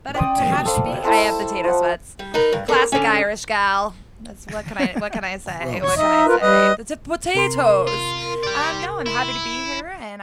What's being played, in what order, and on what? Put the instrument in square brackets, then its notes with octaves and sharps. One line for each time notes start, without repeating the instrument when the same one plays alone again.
[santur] D5 G5 C6 D#6
A4 C5 F5 B5
E4 A4 C5 A5
F3 F#5
[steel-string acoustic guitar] G3
D#4 A#4 B4
G2
B3 D4 A4 A#4 D5
D3 C#4
[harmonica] C#5
[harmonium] D#4 E5 [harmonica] D#5
[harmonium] F4 A#4 B4
[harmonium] G3 B4 [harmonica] D#5
[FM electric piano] C3 A#4 C6
[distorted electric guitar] F4
G4 D5
E4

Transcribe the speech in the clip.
But The I'm potato happy to be. I have potato sweats. Classic Irish gal. That's what can I what can I say? Gross. What can I say? The t- potatoes. Um, no, I'm happy to be here. And